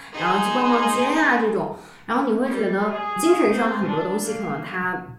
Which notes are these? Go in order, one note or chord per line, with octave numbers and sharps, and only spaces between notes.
D#4 G#4 C5
G3
G#4
C4
D4
A#3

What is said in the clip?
然后去逛逛街呀、这种。然后你会觉得精神上很多东西可能她